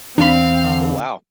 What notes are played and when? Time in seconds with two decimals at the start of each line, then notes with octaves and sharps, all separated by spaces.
0.18 E2 C4 D4 F5 B5